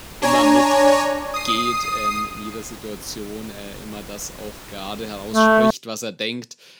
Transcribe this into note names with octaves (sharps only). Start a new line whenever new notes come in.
D4 C#5 G#5 A#5
D#6 C7
A3